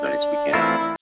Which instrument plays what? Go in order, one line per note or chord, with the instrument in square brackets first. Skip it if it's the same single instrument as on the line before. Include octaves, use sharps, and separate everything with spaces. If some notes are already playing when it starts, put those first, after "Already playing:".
Already playing: [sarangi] D4
[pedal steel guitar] E3 A3 C4 F4 A#4 [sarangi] E4